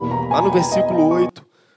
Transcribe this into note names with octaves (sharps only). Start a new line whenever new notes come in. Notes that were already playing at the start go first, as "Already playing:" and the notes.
Already playing: E2 B2 G3 A#3 B5
A#5
G#5
G5
D#5
D#5
C#6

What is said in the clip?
lá no versículo 8